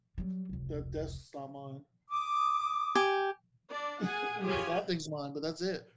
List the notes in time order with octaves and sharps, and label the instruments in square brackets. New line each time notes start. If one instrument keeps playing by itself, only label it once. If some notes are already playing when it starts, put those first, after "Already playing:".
[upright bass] F#3 G3
F1 C#2
[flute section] D6 D#6
[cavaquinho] G4 G#5
[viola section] D4 D5
G#4 F#5 G#5
F4 G4 G#4 C#5 G#5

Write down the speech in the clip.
The desk's not mine. That thing's mine, but that's it.